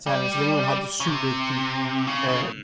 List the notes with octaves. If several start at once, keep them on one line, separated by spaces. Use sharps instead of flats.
G3
C#3
C3
C#3
C#3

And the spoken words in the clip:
terninger, så længe man har de syv vigtige. Øh, mm.